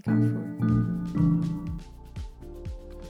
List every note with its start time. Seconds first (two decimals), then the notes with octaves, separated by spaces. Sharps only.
0.07 A#2 F3 A3 D4
0.60 A#2 F3 A3 D4
1.15 C#3 E3 G3 D4